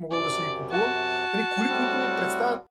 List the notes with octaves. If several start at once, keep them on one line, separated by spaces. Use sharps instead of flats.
F#2 C3 D5
F#4 A5
A2 G3 C4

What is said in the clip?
могъл да си ги купувам. Нали, коли, които ми представят